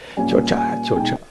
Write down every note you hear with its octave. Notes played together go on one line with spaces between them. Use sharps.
A#2 G3 A#3 C#4 G#5
G#5
B2 G#3 D#4 G5